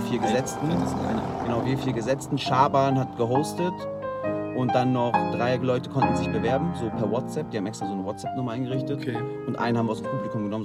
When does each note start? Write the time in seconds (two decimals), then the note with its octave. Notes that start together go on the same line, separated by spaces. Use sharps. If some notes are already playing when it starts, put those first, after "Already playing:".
Already playing: A#2 G3
0.23 G5
0.68 F2 C3 G3
1.56 C3 D#3 G#3
2.46 G2 F3 G#3 F5
2.91 G5
3.34 G#2 D#3 G#3 G#5
3.58 A#5
3.80 C#5
4.02 C5
4.24 G#2 D#3 G#3 D#5
4.69 G5
5.13 G2 F3 G#3 G#5
6.02 F2 C#3 F3 G#3 G#5
6.48 G5
6.92 A#2 F3 G#3
7.81 G2 G3 G5
8.26 F5
8.70 C3 D#3 G#3 D#5
9.15 G#4
9.59 A#2 G3 A#4
10.04 C5